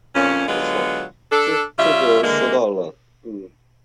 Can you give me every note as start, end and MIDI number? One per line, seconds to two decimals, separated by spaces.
0.15 0.44 41
0.15 0.44 46
0.15 0.44 61
0.47 1.03 50
0.47 1.03 54
0.47 1.03 56
0.47 1.03 59
0.47 1.03 65
1.31 1.62 62
1.31 1.62 69
1.78 2.22 49
1.78 2.22 55
1.78 2.22 65
1.78 2.22 76
2.22 2.54 50
2.22 2.54 52
2.22 2.54 56
2.22 2.54 58